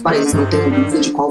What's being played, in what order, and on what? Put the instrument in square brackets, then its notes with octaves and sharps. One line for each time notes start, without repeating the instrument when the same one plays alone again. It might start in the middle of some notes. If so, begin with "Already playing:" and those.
Already playing: [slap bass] A#3
[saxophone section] F3
C3 D#3
D3
[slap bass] G2 [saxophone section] C3 D#3
[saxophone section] D3 F3
[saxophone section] D#3 G3 [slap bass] D4
[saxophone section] D3 F3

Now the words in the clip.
para eles, não tenho dúvida de qual